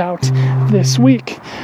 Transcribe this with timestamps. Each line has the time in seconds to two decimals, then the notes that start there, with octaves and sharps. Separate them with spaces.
0.23 C3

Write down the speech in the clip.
out this week.